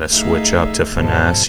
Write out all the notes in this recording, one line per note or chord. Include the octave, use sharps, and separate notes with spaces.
A3 D#4 G#4 E5 F5
G#2 B2 F3 A4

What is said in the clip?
to switch up to finesse,